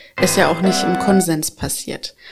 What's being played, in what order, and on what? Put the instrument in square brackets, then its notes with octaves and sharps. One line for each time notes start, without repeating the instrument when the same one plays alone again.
[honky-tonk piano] G#1 B3 D#7 [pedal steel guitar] E3 G4 C5
[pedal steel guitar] G3 C4 [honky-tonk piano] A#3 D5 E5 [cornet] F#5